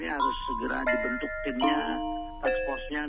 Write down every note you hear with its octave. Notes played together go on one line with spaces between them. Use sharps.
B5 C6
D#5 F6 A6 A#6 C7
D#4 F5 A#5 F#7
C5 G#6 E7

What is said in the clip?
ini harus segera dibentuk timnya, task force-nya